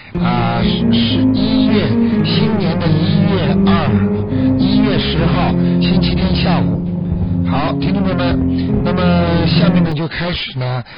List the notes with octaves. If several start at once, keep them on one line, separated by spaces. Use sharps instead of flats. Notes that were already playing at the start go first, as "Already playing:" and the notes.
F3
A#2
F3
C2
G#3
G#2 A#3
G#1 C4
G#1 C4
G#2 G#3
A#3
G#2
G#3
D#3
G#1 F3
G3
G3
G2 F3
G#1 D#3
G#1 F3
G2 G3
G2
G#3
G#1
C3 C4
C#2 C4
C#2 G#3
C3 F3
C3
C#2
F2
C#3
G1
G1
F2
C#3
F2
C3
F1
F1 G#3
F2 F3
C3 D#3
F2 F3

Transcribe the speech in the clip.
啊十十一月新年的一月二一月十号星期天下午。好，听众朋友们，那么下面呢就开始呢